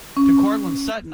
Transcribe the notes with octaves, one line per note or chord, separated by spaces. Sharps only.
C#4